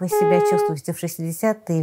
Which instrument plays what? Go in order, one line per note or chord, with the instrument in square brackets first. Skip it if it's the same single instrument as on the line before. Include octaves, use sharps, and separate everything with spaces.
[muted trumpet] G#4